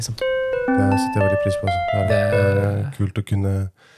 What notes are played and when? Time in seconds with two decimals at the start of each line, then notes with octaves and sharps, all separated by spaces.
0.21 C5
0.53 B4
0.68 C4
0.92 A5
1.21 D5
1.67 F5
1.88 E5
2.10 D5
2.33 B4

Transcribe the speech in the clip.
liksom. Det setter jeg veldig pris på. Altså. Det, er, det. Det- det er kult å kunne